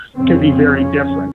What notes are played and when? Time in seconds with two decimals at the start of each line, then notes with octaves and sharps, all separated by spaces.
0.18 F2 C#3 C4
0.51 C4
0.82 C#4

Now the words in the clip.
can be very different.